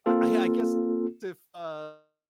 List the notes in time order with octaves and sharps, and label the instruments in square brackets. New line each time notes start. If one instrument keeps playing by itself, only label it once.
[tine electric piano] A#3 C4 F4 A4